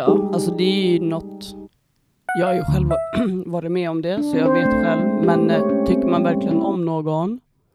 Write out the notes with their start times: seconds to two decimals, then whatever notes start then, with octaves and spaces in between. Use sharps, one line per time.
0.07 G3 G#3 D#4 G4 G#4
2.29 F#5
2.47 F5
2.68 D2
2.91 E5
4.17 D4
4.33 C4
4.46 C5
4.65 A3
5.00 G#3
5.23 G4
5.36 A3
5.53 C#5
5.69 C#4
5.91 C4
6.17 G3
6.51 E4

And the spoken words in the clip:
ja. Alltså det är ju något... Jag har ju själv varit med om det, så jag vet själv. Men eh, tycker man verkligen om någon,